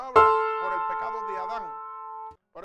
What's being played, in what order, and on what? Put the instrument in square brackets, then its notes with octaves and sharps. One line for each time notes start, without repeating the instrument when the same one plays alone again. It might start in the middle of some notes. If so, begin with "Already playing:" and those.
[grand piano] A4 C6 E6 F6